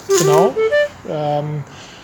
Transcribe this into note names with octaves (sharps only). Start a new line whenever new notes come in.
G4
F4
G4
A4
D5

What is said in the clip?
genau. Ähm,